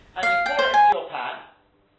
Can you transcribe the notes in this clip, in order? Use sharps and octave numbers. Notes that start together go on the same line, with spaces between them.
F5
G5
C5
G#5